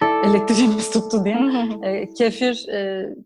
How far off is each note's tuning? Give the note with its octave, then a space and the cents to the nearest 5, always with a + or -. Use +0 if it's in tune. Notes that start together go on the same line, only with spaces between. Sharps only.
E4 -5 A4 -5 D5 +0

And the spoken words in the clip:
Elektriğimiz tuttu diyeyim. e, kefir e,